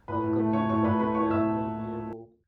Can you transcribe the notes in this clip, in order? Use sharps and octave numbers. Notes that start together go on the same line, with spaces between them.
A2 B4 B5
A2
A3
E4 C#5 C#6
A2 C#5 C#6
A2 B4 B5
A3 B4 B5
E4 C#5 C#6
A2 E5 E6